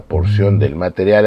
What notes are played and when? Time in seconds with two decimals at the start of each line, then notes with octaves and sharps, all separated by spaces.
0.13 F2
0.25 G#2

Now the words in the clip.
porción del material